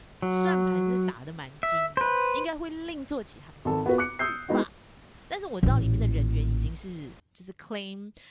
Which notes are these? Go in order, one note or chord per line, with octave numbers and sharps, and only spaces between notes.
F#3
E5
B4 C5
G#1 A4
B3 F4 F#4 B4
D6 F#6 C#7
D#6 E6 G6 C7
G#3 B3 D#4 E4 F#4
A1 A#2